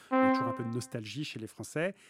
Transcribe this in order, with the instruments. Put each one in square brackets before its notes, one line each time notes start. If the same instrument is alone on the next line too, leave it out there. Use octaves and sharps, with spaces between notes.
[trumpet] C4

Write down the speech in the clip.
Il y a toujours un peu de nostalgie chez les Français.